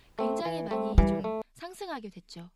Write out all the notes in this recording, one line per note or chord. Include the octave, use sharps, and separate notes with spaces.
A3 C4
E3
A3 C4
E3 G3
A3